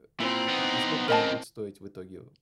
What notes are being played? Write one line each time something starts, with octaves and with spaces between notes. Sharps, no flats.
A#2 C4 E4
B3 D#4
C#3 C4 A#4 D#5 A5